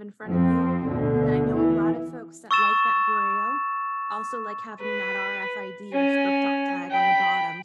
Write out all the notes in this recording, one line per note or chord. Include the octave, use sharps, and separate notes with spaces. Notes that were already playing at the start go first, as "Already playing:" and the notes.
F2 F3 C4
D2 B2 D3
E3
C#6 E6 A6 E7
B4
C#4 G#5
G5 B5